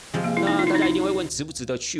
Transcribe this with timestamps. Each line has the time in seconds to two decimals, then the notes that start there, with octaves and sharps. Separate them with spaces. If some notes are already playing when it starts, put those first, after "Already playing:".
0.14 C3 F3 G#3
0.24 A#3
0.37 E4
0.47 D#4
0.59 F4
0.67 E4
0.75 D#4
0.82 E4